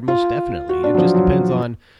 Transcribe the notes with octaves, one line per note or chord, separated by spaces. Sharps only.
F4
F#4
D4
F#3
F3
F#3